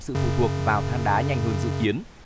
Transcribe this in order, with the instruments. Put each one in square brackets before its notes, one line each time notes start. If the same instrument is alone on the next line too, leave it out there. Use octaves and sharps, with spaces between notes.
[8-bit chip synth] F#2 C#3